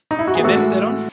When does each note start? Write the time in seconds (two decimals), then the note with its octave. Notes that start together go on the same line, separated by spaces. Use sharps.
0.11 D#4
0.19 E4
0.27 F#4
0.35 G#4
0.43 A2 E3 G#3 F#4 A4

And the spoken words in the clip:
Και δεύτερον,